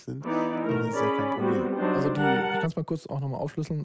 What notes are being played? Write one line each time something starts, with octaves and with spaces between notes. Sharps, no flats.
E3 B3 D#4 E4 D5
A3 A#4
C#4 G#4 D5 B5
G3 B3 C4 F#4
F#3 D4 D#4 C5
G3 A#4 F#5 A5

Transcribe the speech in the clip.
sind, dann genau. ist es ja kein Problem. Also die, ich kann es mal kurz auch nochmal aufschlüsseln.